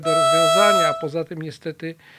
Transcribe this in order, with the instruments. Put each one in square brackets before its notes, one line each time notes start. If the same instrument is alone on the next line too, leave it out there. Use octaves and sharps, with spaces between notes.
[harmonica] E5